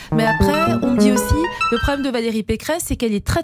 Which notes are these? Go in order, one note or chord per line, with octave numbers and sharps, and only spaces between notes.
D#3
A5
G3
E6
A#2
C#4
G#3
B4
A#5
E6
G6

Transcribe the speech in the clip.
Mais après, on me dit aussi, le problème de Valérie Pécresse, c'est qu'elle est très